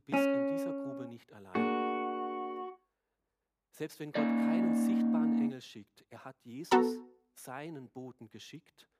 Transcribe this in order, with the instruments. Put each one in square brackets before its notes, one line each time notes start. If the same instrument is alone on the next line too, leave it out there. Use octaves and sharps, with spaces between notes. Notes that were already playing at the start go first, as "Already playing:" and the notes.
[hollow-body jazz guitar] C#4
[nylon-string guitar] A#3 D4 G#4 [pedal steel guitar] F#4
[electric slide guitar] A#3 C#4 D#4 D5
[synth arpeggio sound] B3 F#4 A4 A#5